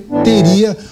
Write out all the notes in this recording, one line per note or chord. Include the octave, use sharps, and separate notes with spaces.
A2 E3 B3 D4